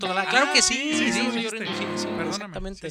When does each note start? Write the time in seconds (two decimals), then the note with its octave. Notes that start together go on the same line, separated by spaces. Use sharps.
0.06 F#4
0.93 A#2
1.67 G#2 F3